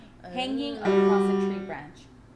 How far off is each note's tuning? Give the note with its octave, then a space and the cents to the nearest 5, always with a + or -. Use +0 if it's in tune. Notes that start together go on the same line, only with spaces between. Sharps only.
G3 +0 F#4 +0